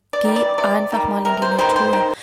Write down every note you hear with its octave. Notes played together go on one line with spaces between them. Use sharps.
D5
D#3 G3
D5
C3 D5
D#3 G3
C3 A#4
C5
D#3 G3 C5
C5
D#3